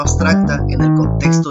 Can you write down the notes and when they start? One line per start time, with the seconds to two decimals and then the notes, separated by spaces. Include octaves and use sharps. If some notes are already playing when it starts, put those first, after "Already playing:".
0.05 E1
0.20 F#2
0.31 G3
0.44 D2
0.59 G1
0.80 D#3
1.04 A1
1.25 E3